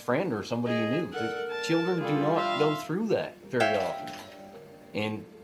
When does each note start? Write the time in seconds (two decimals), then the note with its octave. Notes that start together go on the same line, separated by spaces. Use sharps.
0.66 G#4 D#5
1.13 A4 A#4 F#5
1.51 A5
2.00 G3 F4 G#4 A4
2.36 E5 F5 C6
3.60 C#5 E5 F5 G5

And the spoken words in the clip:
friend or somebody you knew. There's, children do not go through that very often, and